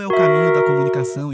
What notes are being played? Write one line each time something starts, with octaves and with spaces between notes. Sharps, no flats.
F#4 A#4 E5